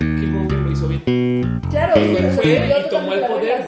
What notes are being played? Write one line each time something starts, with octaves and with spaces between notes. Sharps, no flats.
D#2
C#2
B2
A#1
F1
G#2
F#2
D#3
A1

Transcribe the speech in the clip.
Killmonger lo hizo bien. Claro, sí, Igual o sea, fue y tomó el poder reglas.